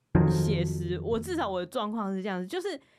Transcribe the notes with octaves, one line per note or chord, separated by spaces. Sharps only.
F2 D#3 F3 F#3